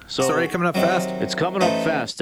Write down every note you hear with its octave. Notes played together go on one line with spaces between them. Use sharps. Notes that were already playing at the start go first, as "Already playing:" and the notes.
F#4
C3 D#3 F#3
A1 A3 D#4 A4 B4 C5